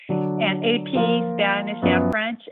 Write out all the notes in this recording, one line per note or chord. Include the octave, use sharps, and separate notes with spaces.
D3 F#3 D4
F3 A#3 F4 A#4
F#2 F3 B3